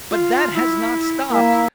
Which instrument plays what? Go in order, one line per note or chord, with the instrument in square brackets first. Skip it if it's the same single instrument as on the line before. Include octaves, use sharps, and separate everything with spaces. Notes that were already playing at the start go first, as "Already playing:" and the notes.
[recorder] F4
E4
[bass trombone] A#3 [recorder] E4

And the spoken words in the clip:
But that has not stopped